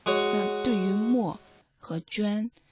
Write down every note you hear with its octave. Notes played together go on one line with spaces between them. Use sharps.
G#3 F#4 C#5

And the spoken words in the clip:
那对于墨和绢，